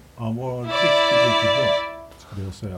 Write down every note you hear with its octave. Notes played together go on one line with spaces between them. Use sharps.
E4 D5